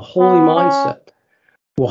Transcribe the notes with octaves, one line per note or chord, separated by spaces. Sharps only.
B3
C#4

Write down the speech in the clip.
holy mindset, will